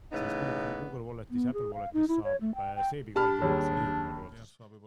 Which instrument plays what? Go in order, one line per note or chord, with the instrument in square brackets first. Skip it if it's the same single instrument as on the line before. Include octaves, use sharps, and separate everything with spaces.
[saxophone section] A2 C#3 E3 B3 D#4
[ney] B3
G#4
F5
D#4
E4
C#5
A3
G5
G5
[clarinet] D4 [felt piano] G4 [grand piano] A5 B5 F6
[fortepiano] D#2 G3 G#4 [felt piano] C#5